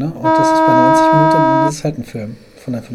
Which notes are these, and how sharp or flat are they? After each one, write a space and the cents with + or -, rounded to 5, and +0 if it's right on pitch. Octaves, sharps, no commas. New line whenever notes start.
D#4 +45